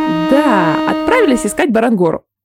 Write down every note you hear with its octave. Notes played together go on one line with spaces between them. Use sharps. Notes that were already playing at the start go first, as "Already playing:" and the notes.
Already playing: D#4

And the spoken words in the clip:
Да, отправились искать Барангору.